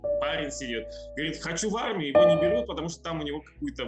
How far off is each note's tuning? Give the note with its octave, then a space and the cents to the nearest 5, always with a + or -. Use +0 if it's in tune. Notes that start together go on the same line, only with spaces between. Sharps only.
D5 -10
D5 +30